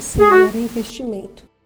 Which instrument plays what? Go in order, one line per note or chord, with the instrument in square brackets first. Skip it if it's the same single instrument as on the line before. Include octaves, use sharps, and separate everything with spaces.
[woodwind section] G#4
F#4